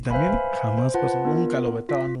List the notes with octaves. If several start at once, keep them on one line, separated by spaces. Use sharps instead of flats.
B4 C5 E5 F5 G#5 B5
C5
F4 B4 F#5 A5
B3 D4 F4 A#4
F4 B6